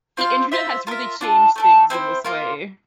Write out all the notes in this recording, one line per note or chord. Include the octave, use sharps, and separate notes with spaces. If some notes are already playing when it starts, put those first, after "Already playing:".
C4 F4 C5 F5
F4 C5 E5
F4 A#4 E5
D4 F4 A4
A3 D4 A4
C4 E4 A4 C5
A#3 F4 A#4